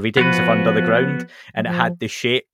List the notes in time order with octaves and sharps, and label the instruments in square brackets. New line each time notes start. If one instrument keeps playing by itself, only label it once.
[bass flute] F3 [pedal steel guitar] B3 F#4 B4
[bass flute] F#3
F3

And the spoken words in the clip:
readings of under the ground and it had the shape.